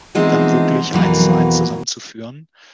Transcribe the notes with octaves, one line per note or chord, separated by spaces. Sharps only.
E3 F3 G#3 B3 C4 D#4
F2 B2 E3 F#3 A#3